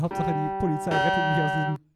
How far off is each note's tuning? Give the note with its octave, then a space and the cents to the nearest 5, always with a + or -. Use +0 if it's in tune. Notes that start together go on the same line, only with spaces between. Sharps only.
G3 -20
G3 -45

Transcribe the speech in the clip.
Hauptsache, die Polizei rettet mich aus diesem